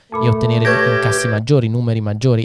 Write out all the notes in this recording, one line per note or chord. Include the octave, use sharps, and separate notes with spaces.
F2 A#2 A3 B5
G4 B4 C#5 C#6 G#6 A#6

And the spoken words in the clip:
e ottenere incassi maggiori, numeri maggiori.